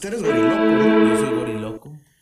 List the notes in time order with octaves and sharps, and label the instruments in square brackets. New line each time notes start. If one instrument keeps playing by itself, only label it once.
[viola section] A3 E4